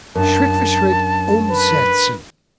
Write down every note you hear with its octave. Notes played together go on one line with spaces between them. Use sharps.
F#2 D4 A#4 A5
B4